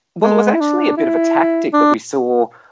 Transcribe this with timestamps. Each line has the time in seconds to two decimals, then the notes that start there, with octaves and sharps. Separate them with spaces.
0.22 G#3
0.54 E4
0.60 D4
0.98 E4
1.73 D4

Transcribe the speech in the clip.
Well, it was actually a bit of a tactic that we saw